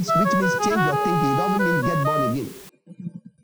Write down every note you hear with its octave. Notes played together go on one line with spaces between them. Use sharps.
E5
C#5
B4
G#4
E4
F#4
G#4
B4
C#5
D#5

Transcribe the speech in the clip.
which means change your thinking. It doesn't mean get born again.